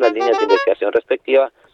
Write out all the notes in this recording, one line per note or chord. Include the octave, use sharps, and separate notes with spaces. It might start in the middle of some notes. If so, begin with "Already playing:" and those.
F4
G4
G4
A4
A#4
C#5